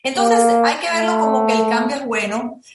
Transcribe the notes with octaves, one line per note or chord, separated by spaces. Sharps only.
A#3
A3